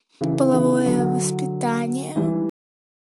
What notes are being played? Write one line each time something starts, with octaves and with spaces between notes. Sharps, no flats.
C#3 E3
C#3 E3
D3 F#3
E3 G3